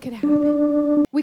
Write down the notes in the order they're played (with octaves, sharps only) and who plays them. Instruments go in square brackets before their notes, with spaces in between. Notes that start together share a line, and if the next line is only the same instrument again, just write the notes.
[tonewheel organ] D4